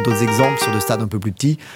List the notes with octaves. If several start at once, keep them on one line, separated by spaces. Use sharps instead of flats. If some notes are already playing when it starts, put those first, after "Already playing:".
Already playing: A#4
G4
A#4
G#4 A#4
G4